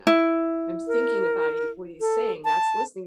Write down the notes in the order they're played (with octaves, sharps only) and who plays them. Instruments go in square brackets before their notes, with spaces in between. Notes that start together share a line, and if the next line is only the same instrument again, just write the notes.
[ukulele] E4
[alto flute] A#4
A4
A5